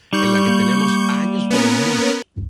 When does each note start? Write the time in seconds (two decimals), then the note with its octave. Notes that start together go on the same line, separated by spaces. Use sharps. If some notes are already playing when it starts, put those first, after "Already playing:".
0.13 G3 D#4 C#6 G6
0.48 A#3
1.50 A#3 B3 C#4 A#4